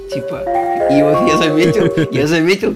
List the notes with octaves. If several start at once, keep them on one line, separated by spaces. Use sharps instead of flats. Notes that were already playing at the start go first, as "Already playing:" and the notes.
Already playing: G4
C#5
F4 F5
G5
F5
G#4 C5 D#5
F4 C#6
A#4 C#5
G4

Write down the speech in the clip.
типа. И вот я заметил, я заметил